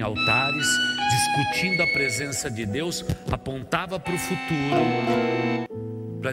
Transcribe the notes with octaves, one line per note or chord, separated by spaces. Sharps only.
E6
F#6
G#5
C#7
C4 F#5 A5
B2 A#3 B3 F4 E5
E4 F4 A#4 B4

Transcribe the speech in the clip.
altares, discutindo a presença de Deus, apontava para o futuro para